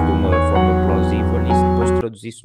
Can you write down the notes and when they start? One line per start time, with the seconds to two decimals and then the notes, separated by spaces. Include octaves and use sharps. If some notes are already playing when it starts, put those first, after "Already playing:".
Already playing: E2 D#3 F#5 G#5
0.24 E2
0.32 C#5
0.55 F#3 F#5
0.88 E2
1.18 E2
1.49 F#3 G#5
1.81 F#3